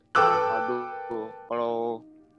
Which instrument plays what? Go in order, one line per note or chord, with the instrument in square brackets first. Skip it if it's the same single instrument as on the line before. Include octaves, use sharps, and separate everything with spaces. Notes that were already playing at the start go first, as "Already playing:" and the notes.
[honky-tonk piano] A4 B4 G5 D6 E6 F#6